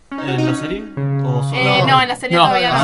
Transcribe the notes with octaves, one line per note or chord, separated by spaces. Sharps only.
C#4
D#4
F#4
D#4
C#4
C#3
C#3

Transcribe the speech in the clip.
en la serie? ¿O solo.? Eh, no, en la serie No, todavía no.